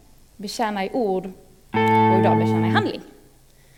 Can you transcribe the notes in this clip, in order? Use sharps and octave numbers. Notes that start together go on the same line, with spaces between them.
A2 A4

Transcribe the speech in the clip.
betjäna i ord och idag betjäna i handling.